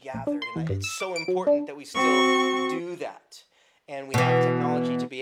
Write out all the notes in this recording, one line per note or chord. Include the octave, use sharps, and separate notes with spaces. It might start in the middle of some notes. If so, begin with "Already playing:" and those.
A#1
D4
C6
E2
G2
E6
D6
D7
F#3
D4
C4 F#4 C#6
B2 E3